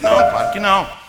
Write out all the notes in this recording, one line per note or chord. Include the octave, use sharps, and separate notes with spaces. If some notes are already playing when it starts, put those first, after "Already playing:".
E5
D5
F5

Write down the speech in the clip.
Não, claro que não.